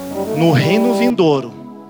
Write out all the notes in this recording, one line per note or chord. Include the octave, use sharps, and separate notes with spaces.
G3
A3
A#3
A#3
G3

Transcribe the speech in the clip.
no reino vindouro